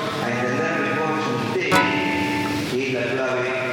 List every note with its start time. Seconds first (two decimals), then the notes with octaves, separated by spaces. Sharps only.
0.20 G#3 D#6
1.72 F#3 B3 D4 B4 E5 A5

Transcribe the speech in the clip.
a entender mejor su misterio, que es la clave